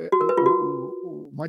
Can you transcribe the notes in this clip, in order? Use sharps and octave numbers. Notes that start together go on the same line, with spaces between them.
F#4
A#4
B4
F4
F#4